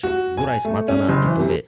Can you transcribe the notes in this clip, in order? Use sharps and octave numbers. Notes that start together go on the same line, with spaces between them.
F#4
G#5
A3
C#4
F#1
E3
C3